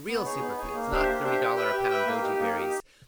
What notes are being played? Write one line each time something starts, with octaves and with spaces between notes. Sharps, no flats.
B3
D#4 G#4 C#5
B3
D#4 G#4 C#5
A#3
D4 G4 C5 E5
A#3
D4 G4 C5 E5
G4
B4 E5 G5
G4
B4 E5 G5
A#3
D#4 G4
A#3
D#4 G4